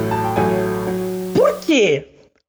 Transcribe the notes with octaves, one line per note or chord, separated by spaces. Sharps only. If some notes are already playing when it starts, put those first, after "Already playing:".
Already playing: A1 A2 F#3 A3
A5
G5
A1 A2 F#3 A3 G#5
F#3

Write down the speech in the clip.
Por quê?